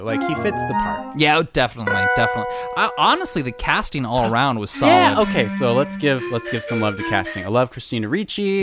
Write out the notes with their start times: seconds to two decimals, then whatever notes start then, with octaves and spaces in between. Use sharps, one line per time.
0.08 C4 C#4
0.20 F4 F5
0.32 F#2 A#2 D#3 A3 A#3
0.51 E2 B2 G#5
0.71 G#3 A#5
0.97 C4
1.87 B4 F#5
4.73 C#4
5.21 G3
6.19 F4
6.45 D5
6.67 A#4
6.98 E4
7.24 D#5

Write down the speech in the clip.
Like he fits the part. Yeah, oh, definitely, definitely. I, honestly, the casting all around was solid. Yeah. Okay. So let's give let's give some love to casting. I love Christina Ricci.